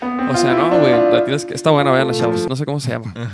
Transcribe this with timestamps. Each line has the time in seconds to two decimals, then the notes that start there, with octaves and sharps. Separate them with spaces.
0.02 B3
0.19 C4
0.34 F4
0.50 E4
0.71 D4
0.93 F4
1.78 F4
1.98 A3
2.20 F3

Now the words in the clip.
o sea, no, güey, la tienes que, está buena, vean las chavos. No sé cómo se llama.